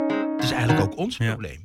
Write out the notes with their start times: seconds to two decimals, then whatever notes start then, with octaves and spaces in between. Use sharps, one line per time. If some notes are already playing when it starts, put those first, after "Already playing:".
Already playing: C#4 D#4
0.10 G#3 C4
0.39 G#2
0.69 D#3 F#3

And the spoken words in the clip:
is eigenlijk ook ons probleem.